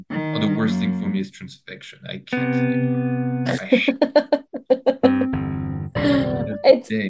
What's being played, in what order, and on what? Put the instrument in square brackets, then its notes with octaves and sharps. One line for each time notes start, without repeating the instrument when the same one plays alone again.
[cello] D#3
F#2 A#3
[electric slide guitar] C3 B3
[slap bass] G2 [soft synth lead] C4
[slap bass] G1 E2
[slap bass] D#1 C2 F#2 [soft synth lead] D5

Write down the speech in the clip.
Oh, the worst thing for me is transfection. I can't anymore. It's